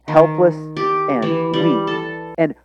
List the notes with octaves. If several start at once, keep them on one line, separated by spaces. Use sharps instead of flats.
D#3
G4
E3
G3
A4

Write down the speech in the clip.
helpless and weak. And